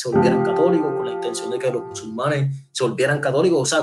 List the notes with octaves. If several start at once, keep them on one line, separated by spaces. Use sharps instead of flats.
F3 G4